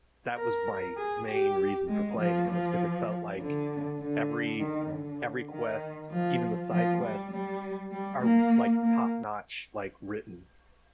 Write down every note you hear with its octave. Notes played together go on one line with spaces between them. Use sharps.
A#4
G#4
G4
G#3
F3
F3
D3
D3
D#3
D3
D#3
F3
F3
G3
G3
G3
A#3
A#3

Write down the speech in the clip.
that was my main reason for playing it was because it felt like every every quest, even the side quests, are like top notch, like written,